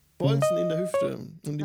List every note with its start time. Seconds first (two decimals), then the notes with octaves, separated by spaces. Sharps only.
0.24 C#3
0.42 D#5
0.94 C#5